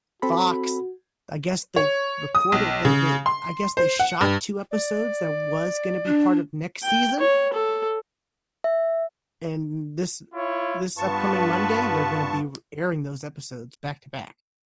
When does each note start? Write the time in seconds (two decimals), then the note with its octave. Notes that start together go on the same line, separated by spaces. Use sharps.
0.22 C4 F#4 A4 B5
1.76 C#5
2.35 D#6
2.52 B1
2.85 C#3
3.26 C6
3.77 C5
3.99 F#5
4.21 G2
4.71 D5
6.06 D4
6.84 G5
7.20 C#5
7.53 A4
8.64 E5
10.34 E4 F4 C#5
10.98 G2 B3 F4 B4 A5 C#6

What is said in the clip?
Fox, I guess they recorded they they I guess they shot two episodes that was going to be part of next season, and this this upcoming Monday they're going to be airing those episodes back to back,